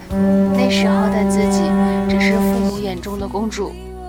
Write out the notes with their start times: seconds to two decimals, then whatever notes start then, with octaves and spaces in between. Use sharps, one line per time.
0.11 G3
0.51 G3
1.69 G3